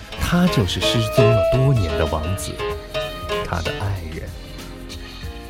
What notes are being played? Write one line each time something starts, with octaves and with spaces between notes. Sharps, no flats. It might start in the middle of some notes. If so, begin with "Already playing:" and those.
Already playing: E5
A2
F3 G#3
A2 D#5
F3 G#3 E5
A2
E5
F3 G#3
D#5
D3
F3 G#3
D3 D#5
F3 G#3
D3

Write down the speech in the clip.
他就是失踪了多年的王子，他的爱人。